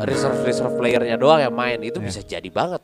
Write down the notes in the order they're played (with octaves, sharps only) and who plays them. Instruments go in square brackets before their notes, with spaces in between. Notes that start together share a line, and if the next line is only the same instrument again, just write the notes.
[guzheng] G#2 C#3 B4 [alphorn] A#3 [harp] D#4 [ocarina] A#4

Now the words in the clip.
reserve reserve playernya doang yang main itu Ya. bisa jadi banget